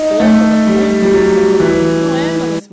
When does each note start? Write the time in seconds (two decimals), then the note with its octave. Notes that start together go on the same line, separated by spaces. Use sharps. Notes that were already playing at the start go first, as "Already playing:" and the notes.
Already playing: D#4
0.20 A3
0.67 G3
1.02 G3
1.13 F#3
1.59 E3